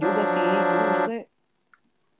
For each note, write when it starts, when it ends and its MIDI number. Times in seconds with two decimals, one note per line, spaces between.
0.01 1.05 53
0.01 1.05 54
0.01 1.05 62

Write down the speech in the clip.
juga sih. Cuma maksudnya